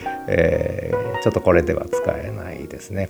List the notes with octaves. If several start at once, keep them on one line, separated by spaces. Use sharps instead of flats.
G5
B4
A#5
F4
B4